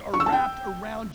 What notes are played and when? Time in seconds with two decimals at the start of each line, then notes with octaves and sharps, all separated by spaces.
0.14 C#6
0.20 E6
0.26 A5
0.33 G5